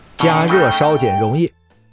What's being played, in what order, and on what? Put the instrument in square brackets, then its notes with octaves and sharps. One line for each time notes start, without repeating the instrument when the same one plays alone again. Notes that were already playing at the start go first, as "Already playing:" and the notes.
[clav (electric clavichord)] B2 [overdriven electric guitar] D3
[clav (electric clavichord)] C#3 A3 D#4 [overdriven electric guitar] G5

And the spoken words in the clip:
加热烧碱溶液，